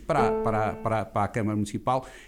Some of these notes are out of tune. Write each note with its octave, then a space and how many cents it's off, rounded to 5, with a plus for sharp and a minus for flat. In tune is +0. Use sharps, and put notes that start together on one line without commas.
A3 +0 A4 +0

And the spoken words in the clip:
para, para, para, para a Câmara Municipal,